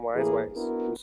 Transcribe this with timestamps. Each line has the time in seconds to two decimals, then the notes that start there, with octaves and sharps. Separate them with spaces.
0.14 A2 E3 A#3 G#4
0.55 B3 D4 E4 F#4 A#4